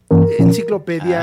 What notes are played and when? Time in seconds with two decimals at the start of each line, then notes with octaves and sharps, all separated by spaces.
0.11 G2 E3 A#3 C#4 A#4
0.39 A#2 F3 C#4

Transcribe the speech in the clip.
enciclopedias.